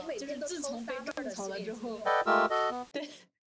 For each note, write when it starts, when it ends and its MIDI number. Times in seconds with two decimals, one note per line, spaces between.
2.06 2.21 69
2.06 2.21 71
2.06 2.21 74
2.06 2.21 75
2.06 2.21 78
2.06 2.21 79
2.26 2.46 56
2.26 2.46 57
2.26 2.46 65
2.26 2.46 67
2.26 2.46 70
2.26 2.46 88
2.50 2.70 66
2.50 2.70 69
2.50 2.70 75
2.70 2.82 59